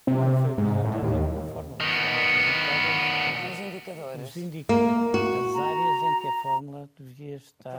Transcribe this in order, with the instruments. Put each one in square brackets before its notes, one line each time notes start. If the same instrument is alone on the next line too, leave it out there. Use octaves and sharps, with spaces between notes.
[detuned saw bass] C3
G#2
A2
D#2
[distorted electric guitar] D#3 B3
[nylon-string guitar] A#3
F#4
[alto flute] A#5